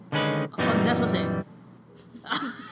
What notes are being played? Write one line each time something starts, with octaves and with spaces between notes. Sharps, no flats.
D3 D#3 G#3 C#4 B4
F#2 A#2 E3 G3 B3 D#4